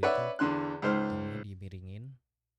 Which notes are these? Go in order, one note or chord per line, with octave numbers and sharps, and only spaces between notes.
B4 C#5 D5 E5 F#5
E2 D3 C6 F#6
C#2 G#2 C5 F6